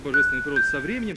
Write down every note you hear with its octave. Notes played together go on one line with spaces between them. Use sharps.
F#6
G6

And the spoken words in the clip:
божественной природы, со временем